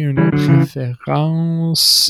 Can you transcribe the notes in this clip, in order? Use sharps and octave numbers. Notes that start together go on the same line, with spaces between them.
E3 G3
D3 F#3
C#3 E3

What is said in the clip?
une autre référence.